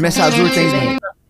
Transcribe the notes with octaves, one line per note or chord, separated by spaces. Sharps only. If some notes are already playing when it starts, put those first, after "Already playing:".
C4
A#3
C4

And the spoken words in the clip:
Mais ça dure 15 minutes.